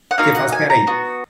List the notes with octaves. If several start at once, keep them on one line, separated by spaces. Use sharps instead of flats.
F#5
A#3 D#4 F#4 F5
F#5
G#5
A#5
B3 F#4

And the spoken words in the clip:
Porque faz, peraí,